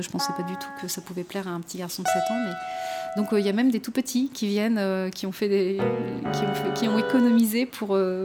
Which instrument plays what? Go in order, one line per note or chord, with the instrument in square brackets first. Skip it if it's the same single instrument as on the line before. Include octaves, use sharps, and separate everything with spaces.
[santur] C#4
[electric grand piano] E5 F#5
[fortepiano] B2 A#3 B3
[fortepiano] D2 [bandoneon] C#3 G3 [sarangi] F#5
[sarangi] B4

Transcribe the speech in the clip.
Je pensais pas du tout que ça pouvait plaire à un petit garçon de 7 ans. Mais... Donc il y a même des tout petits qui viennent, qui, ont fait des, qui, ont fait, qui ont économisé pour,